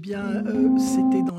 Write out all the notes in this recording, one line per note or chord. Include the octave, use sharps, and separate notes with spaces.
G#3
A#3
C4
C4